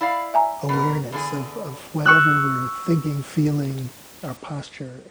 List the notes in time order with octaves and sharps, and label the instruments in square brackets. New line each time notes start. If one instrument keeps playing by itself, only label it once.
[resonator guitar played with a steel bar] E4 D5 F5
[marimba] E5 G#5 A#5
[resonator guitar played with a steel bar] B2 A#4
E2 D3 G#4
[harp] C#6 E6 F#6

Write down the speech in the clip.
awareness of, of whatever we're thinking, feeling, our posture